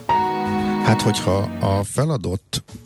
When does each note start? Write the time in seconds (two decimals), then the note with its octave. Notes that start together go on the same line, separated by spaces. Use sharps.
0.09 D#3 G#3 B3 F#4 A#5
1.20 F#2 E3 A#3 D#4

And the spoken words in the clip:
Hát, hogyha a feladott